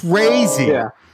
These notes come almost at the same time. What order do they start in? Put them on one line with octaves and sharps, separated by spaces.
G#3 D4 E3 C3